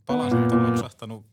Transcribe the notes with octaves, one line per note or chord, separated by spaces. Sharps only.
B3
A#2
A#2